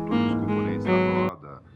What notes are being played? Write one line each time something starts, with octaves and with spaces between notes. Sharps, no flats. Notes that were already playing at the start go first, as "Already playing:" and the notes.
Already playing: E3 G#3
G#2 A#3
G#2
D#3 G#3
B3
F#3 G#3
B3